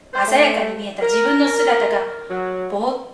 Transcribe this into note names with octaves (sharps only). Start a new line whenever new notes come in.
C5
A3
A#4
F#3